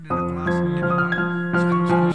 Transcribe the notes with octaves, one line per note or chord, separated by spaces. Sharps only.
F2 D#6
F3 G#6
F3 F6
D#6
F6
G#6
F3 F6
F3 F6
C#6
F3 G#5